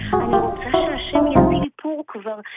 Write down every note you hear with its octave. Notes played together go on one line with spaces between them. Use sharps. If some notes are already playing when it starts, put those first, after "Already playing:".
Already playing: G#1
F#4 G#4
F4 G4
E4 F#4
D4 E4
C2 C3 F3 D#4 F4